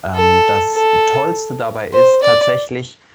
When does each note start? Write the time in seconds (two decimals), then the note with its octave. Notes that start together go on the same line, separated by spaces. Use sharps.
0.15 A4
0.74 A4
1.93 C5
2.22 D5